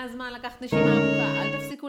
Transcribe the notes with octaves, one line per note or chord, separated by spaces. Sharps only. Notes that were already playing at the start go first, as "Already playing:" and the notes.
D3 G#3 C#4 D#4 A#4 C#5